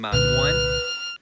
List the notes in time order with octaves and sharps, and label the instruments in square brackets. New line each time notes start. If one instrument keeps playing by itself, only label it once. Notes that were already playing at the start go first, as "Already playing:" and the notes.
[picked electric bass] C2 A#2 D3 [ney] B4 [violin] F6